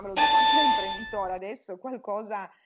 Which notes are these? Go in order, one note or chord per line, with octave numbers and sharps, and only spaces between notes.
A5